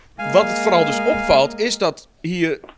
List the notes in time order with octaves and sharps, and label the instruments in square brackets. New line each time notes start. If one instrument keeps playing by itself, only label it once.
[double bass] G#3 A#3 [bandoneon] F5 G#5